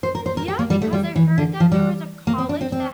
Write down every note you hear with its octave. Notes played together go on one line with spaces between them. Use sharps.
C5
A#4
C5
A#4
G4
A#3
G3
A3
G3
E3
D3
F3
G3
A#3
C4
D4
C4
C4